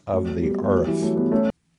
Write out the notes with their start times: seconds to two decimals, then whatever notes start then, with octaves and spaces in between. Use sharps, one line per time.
0.13 F#3 A3
0.43 G3 B3
0.62 G3 B3
0.72 F#3 A3
0.87 E3 G3
1.02 F#3 A3
1.16 G3 B3
1.31 A3 C#4